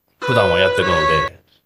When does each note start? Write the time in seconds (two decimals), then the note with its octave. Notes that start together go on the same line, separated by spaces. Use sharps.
0.21 B4
0.82 C#5 B6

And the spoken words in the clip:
普段はやってるので、